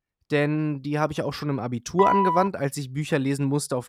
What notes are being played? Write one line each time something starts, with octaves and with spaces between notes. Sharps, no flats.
B5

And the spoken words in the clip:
denn die habe ich auch schon im Abitur angewandt, als ich Bücher lesen musste, auf